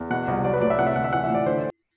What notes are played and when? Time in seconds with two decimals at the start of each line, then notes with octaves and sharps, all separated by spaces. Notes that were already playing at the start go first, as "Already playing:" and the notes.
Already playing: E2
0.10 B2 F#5
0.28 C2
0.44 F#3 D5
0.53 B4
0.61 A2 D5
0.70 E5
0.79 C3 F#5
0.86 E5
0.95 D2 F#5
1.04 E5
1.13 E3 F#5
1.24 E5
1.30 A2 D5
1.46 D3 C5